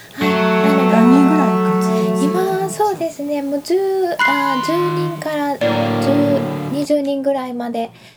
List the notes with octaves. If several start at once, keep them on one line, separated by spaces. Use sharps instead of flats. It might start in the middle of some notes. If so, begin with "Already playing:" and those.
F#3 A3
D#3 B5 C6 F#6 C7
A2 D3 F#3 A#3 D5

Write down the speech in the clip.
はい、えーなので何人ぐらい活動今そうですね。もう 10, あ 10人から 10 20人ぐらいまで